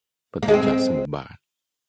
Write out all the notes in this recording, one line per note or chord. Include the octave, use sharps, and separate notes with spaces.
A#3
G#3
C4